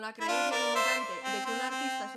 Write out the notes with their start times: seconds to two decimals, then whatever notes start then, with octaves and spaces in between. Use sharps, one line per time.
0.20 E4
0.28 D4 F4
0.51 A#4 D5
0.75 C5 E5
1.22 C4
1.45 C4
1.69 C4